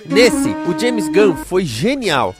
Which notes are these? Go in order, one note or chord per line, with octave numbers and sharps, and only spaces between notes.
C#4
D#4
C#4
D#4
D#4
C#4
D#4